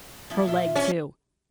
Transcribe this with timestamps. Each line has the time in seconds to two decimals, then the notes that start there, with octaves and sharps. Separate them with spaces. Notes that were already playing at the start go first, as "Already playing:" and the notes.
0.30 F3 G3 E4
0.46 A#2 F4 E5
0.76 C#4